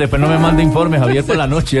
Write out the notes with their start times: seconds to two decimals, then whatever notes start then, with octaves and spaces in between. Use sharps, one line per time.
0.22 F#4
0.28 D4
0.34 G4
0.40 D4
0.46 D#4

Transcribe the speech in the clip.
Después no me manda informes, Javier, por la noche.